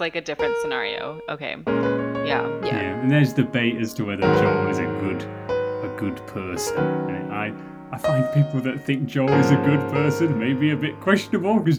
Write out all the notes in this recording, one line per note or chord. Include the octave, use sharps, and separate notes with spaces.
A#4
A#2 G#3 C#4 A#4
B4
C#5
C#5
A#4
G#4
G#2 D#3 F#3 A#4
B4
A#4
B4
G#4
A#4
D#3 F#3 C#4 B4
D#5
G#4
G#2 F3 A#3 C#4 A#4
A#4
A#4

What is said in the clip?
like a different scenario. Okay. Yeah. Yeah. yeah. and there's debate as to whether Joel is a good a good person, and I I find people that think Joel is a good person maybe a bit questionable because